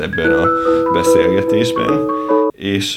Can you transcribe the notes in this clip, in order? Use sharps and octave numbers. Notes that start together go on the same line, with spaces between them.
G#6
E4 B4 F#6
E6
E4 B4 D#6
B5
E4 B4
E4 B4
C#6
D#4 A4 C#5 D#6
C#6
D#4 A4 C#5 B5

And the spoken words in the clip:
ebben a beszélgetésben, és